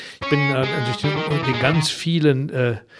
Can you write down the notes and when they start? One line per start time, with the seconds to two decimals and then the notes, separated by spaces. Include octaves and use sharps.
0.22 C#4
0.63 G#3
1.04 G3
1.16 D#3
1.30 E3
1.43 D#4
1.53 G#3
1.63 E3
1.74 D#3